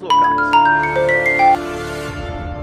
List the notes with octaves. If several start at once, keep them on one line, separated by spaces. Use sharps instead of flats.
B5
G#6
F6
A#5
G6
C#7
C5
B6
C7
G5